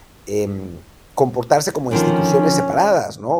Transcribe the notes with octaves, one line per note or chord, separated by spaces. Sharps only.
D3 D#3 F3 C#4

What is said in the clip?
eh, comportarse como instituciones separadas, ¿no?